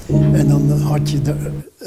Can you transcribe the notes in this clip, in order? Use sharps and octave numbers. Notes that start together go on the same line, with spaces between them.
D2 D3 G#3 D#4